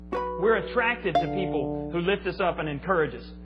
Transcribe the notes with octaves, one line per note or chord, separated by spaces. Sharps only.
F#4 B4 B5
D3 F5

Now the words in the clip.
We're attracted to people who lift us up and encourage us.